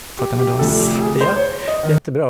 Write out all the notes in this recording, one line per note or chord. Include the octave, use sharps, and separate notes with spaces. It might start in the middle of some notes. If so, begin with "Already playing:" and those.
G4
G4
D2 C3 F3 A4
G4
G#4
C5
C#5
D#5
D#3